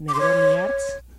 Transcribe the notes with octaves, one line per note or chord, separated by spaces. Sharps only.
D6
C6
C#5